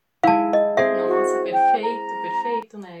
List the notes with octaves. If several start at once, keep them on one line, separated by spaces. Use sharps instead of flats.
G#3 E4 F5 A5
D#5
C4 G#4 C5 E5
F#4
G5
A#5